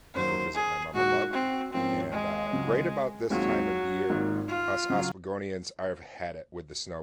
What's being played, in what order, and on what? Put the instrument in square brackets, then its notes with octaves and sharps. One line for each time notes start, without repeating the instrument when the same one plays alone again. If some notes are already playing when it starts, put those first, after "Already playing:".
[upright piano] F#2 D#3 F#3 A#3 [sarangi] C5
[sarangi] G#4
[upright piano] A#2 G#3 D#4 [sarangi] F#4
[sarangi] C4
[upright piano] G#2 F3 A#3 C#4 [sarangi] C4
[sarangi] G#3
[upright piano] C#2 C#3 F#3 C4 F4
[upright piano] D#2 D#3 G#3 C4 F4 [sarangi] F#3
[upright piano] G#1 G#2 D#3 A#3 F4
[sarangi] F4
[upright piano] C#3 F#3